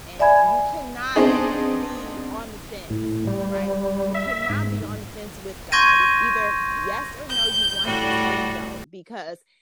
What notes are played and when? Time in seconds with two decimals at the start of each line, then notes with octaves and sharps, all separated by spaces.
0.19 D5 E5 G#5 B5 G#6
1.16 B3 C4 D4 D#4 G#4
2.90 A2
3.27 G3
4.14 E5
4.50 G#2
5.72 C6 C#6 G6 G#6 A#6 D#7
7.28 G6
7.84 A2 G3 F#4